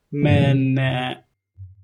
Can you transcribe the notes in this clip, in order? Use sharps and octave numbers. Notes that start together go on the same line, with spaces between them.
C#3
G2
B2
C3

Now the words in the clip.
Men eh,